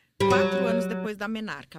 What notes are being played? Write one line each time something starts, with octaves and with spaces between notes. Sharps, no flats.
G3
F#3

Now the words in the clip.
Quatro anos depois da menarca.